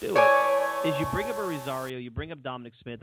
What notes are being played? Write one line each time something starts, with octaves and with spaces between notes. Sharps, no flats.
E3 A3 C#5 D5 G#5